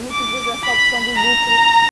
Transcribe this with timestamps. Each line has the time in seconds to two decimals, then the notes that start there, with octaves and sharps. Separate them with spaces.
0.11 D6
0.64 B5
1.16 A#5